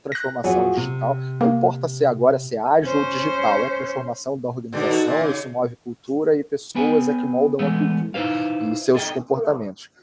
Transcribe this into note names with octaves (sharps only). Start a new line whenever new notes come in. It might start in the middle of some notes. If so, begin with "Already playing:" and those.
F#6 A#6
F2 F#3 F#4 G#4
C3
A#3
C#4 C5
B2 D3 D#3
D#4 F#4 A4
A#2
C#3
B3 B4 G5 G#5
E3 G#3 A3 B3
D#4 E4 G#4 B4 C5 F5
G#4 A4 D#5 E5 G5